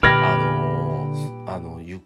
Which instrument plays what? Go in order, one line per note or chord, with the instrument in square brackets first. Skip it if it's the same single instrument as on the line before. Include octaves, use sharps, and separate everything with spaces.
[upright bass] A#2 [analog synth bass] D3 [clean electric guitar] G4 B4 [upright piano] F6 G#6 A#6